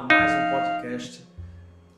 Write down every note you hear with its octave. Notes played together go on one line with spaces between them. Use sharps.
D#4 F5